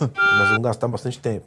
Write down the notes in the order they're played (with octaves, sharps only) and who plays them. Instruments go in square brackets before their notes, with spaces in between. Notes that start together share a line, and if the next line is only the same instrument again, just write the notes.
[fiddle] G4 [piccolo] F6